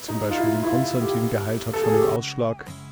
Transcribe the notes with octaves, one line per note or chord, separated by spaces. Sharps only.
D#4
F4
E4
E4
F4
G4
A4
G#4
G4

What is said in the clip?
zum Beispiel den Konstantin geheilt hat von einem Ausschlag,